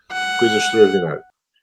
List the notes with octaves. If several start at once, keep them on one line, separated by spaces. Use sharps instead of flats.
F#5